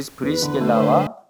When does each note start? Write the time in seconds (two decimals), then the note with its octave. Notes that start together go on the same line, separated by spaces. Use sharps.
0.23 E2 B4
0.42 D3
0.61 A3 C5
0.80 D3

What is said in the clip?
브리스길라와